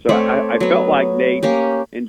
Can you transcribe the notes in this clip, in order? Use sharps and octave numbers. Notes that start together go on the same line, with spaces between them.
A3 C4 C#5 D5
F#3 B3
A#3 C#4 G4